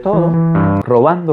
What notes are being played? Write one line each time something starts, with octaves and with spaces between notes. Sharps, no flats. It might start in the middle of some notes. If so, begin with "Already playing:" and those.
E3
E3
G2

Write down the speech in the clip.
todo, robando,